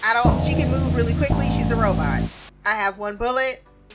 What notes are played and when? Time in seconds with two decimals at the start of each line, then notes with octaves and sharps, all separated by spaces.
0.25 F#1 B1 E2 D#3
1.30 A1 G2